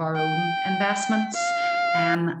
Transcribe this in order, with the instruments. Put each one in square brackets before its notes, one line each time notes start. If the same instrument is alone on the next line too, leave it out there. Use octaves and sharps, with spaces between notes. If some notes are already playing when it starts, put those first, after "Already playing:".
[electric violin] G5
F5